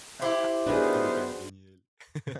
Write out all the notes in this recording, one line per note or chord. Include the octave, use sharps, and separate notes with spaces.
E4 G4 C5
D#3 F#3 B3 D4 F#4 G#4